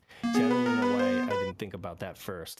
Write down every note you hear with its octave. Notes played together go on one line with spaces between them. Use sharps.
A#3
B3 G#4
B4
A#4
B4
C5
B4